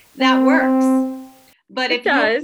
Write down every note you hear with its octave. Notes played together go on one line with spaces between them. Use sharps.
C4
C4